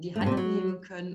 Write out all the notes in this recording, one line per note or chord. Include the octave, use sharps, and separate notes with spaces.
A3
G2
C3
G3
F#3